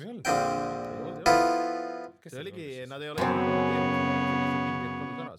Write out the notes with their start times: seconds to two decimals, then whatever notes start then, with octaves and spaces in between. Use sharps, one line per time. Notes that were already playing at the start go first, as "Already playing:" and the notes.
0.25 A#1 D3 F3 C4 G5
1.26 F3 B3 E4 F4 A4
3.18 F#2 C#3 B3 C4 C#5